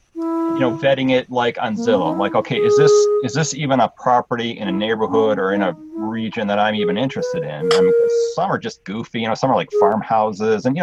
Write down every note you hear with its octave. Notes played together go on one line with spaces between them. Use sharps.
E4
A#3
B3
C#4
D#4
E4
G#4
E4
C#4
D#4
E4
G#4
B4
A#4
G#4